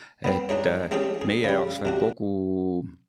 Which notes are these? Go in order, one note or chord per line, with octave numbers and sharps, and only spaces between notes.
B3 C4
D4 D#4 G#4 C#5
G#3 C4 C#4 G4 G#4
G#4
C#3 G3
C3 D4 F#4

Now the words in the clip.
et äh, meie jaoks veel kogu